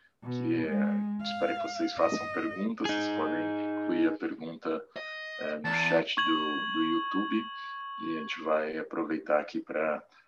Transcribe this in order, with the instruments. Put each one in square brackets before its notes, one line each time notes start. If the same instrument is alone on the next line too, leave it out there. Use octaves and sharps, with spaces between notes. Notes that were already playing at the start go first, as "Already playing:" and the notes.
[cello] B2
G#3
F5
D#5
[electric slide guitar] D#4 G#4
[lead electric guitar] D#5
[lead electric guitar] E2 [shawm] A5
[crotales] C#6 G#6 F#7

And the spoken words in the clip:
que é, espero que vocês façam perguntas. Vocês podem incluir a pergunta é, no chat do, do YouTube e a gente vai aproveitar aqui para